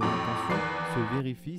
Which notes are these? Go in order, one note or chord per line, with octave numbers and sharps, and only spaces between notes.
F2 A2 F#3 D6
E2 D#3 B4 D5 C7